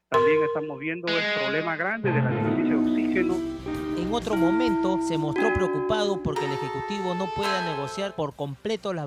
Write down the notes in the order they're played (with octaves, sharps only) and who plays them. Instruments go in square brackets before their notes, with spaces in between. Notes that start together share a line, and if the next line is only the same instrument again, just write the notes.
[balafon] A#4 C6
[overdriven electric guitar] G#3
[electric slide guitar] C3 G#3 A3 A#4 C5 A5
A2 D3 A#3 C4 F4 A4
B3 D#4 E4 F#4
E4
D#4 G4
[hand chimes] E4
D4 F#4
[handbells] F#4 G#4 [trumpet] A4 [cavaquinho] A#5
[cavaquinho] C5 E5 G#5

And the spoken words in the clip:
También estamos viendo el problema grande de la deficiencia oxígeno. En otro momento se mostró preocupado porque el Ejecutivo no pueda negociar por completo las